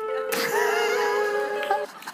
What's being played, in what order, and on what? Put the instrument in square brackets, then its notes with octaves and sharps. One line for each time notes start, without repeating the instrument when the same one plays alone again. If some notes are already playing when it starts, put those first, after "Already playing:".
Already playing: [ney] A4
[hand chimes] C5
A#4
[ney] G#4 [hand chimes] A4
[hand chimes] A#4
B4
C5
C#5
D5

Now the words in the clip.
Nein,